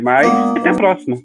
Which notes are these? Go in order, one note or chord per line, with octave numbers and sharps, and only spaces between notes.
A#2 G#3 A#3 B3
B2 F#3 B3 D#4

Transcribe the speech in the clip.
mais. E até a próxima.